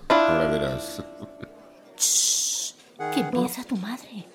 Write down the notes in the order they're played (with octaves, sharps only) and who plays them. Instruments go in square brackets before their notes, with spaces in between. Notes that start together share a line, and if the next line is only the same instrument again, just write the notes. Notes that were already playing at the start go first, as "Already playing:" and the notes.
[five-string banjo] D4 E4 F4
[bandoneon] D#3 G#4 F#5
[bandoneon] D3 A#3 [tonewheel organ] B3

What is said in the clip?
ahora verás. que empieza tu madre.